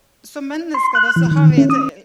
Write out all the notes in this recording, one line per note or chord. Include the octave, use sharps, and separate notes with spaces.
C6
F#6
E3
D#3
C#4
D#6